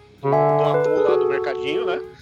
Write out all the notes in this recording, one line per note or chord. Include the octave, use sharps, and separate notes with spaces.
C#3
D3 E5 G#5
B4
A4
G#4
F#4 A4